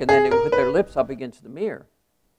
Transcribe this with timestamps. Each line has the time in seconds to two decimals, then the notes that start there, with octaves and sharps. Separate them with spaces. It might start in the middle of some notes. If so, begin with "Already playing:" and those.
0.09 G#4
0.31 A#4
0.52 B4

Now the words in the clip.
and then they would put their lips up against the mirror.